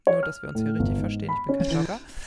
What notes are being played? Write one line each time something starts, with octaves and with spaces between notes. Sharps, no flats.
C#5
F6
A2
G1
G#2
B5
C#4
E3